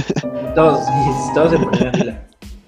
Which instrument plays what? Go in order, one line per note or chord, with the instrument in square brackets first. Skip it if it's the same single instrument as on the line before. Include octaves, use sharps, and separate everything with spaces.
[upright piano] C3 D5
D5
D#5
G#5
D#3 G5
G#5
C3 B5
A#5
G3 B5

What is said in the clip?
y todos, sí, todos en primera fila.